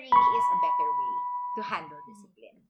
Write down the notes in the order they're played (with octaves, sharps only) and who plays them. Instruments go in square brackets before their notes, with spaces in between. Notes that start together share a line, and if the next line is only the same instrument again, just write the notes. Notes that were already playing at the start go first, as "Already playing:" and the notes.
[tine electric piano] B5 C#6